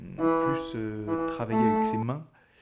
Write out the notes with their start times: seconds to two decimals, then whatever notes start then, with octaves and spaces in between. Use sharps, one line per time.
0.20 E3
1.08 E3
1.52 A3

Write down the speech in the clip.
plus euh, travailler avec ses mains.